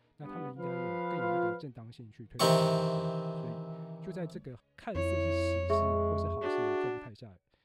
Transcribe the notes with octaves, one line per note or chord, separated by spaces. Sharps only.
G2 B3
F3 B4 F5
F4
C3 D#3 E3 C4 C#6
F2 E4 C#5
G#3 G#4 E5 C#6
D4 F#4